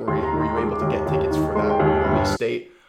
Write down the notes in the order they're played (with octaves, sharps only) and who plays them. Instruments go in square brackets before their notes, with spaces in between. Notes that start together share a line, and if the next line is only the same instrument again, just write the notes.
[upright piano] D#2 C6
A#5
D#3
C6
G#3 D6
D#2
D#2
D#3
G#3 C6
G5
D#2 G#5
G1